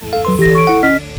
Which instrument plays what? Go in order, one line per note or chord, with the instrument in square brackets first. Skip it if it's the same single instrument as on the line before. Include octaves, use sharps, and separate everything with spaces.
[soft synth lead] A4 [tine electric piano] F5
[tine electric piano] F#3 B4 C6
[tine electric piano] E3 [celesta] G4 A#6
[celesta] C#6 D7
[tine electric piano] E4 F#5
[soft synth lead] C#4 [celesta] D#5 F6 B6